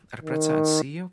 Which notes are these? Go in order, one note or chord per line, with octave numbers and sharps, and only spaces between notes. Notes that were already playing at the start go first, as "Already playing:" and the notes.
D#3